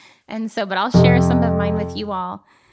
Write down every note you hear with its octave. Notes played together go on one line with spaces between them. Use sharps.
F2 C3